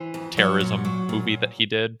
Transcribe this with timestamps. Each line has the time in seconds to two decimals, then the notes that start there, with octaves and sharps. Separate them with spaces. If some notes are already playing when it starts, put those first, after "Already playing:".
Already playing: E3 C5
0.14 F2
0.37 F#3 C#5
0.61 A#2
0.85 F#3
1.09 A#2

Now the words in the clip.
terrorism movie that he did.